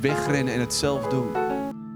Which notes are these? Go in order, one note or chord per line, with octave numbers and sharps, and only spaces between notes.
F4 G#4
G#4 B4
C#5
G#4 B4
F#4 A4
C#4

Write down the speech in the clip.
wegrennen en het zelf doen.